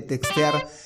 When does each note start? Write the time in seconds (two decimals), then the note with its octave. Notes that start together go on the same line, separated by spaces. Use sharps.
0.24 D5
0.30 G4
0.37 C5